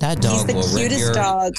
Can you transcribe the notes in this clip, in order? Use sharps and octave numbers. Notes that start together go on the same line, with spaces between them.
G2 B2 G3 G#3